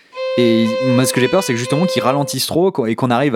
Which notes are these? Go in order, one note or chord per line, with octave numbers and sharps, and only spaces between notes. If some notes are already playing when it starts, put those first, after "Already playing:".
C5
C5
B4
C5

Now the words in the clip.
Et moi, ce que j'ai peur, c'est que justement qu'ils ralentissent trop et qu'on arrive